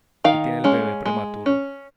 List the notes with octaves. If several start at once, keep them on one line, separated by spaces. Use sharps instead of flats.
D#3 F5
G#3 C#4
G#3
C#4